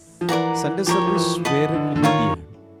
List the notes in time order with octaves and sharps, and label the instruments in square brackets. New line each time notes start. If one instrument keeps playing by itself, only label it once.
[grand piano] F3
[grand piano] E3 [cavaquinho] A#4 D5 F#5 A#5
[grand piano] F3 [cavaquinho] G4 A#4 C#5
[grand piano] F3
E3
[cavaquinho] B4 D#5 F#5 A5
[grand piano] D3
D3
[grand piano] D#3 [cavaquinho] F4 A#4 C#5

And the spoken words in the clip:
സൺഡേ സർവീസ് വേറൊരു രീതിയാണ്.